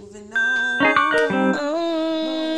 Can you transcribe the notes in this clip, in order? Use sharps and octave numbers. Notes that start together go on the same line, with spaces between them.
G6
C#4 D#4 G#4
C#6 D6 F#6
A#4 D#5 F#6
G3 C4